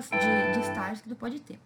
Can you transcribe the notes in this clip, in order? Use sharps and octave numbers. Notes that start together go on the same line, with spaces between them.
G2 E3 E4 A4 B4 G5